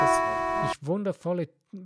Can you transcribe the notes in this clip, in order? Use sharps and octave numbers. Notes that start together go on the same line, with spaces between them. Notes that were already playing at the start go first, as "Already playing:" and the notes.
Already playing: E4 F#4
A2
G#3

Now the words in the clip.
dass ich wundervolle,